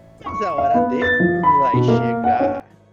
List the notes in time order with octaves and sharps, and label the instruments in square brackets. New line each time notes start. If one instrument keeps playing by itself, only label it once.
[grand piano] C#6
F5
B3
A6
F3
B5
B2
A#3
F#5
C#4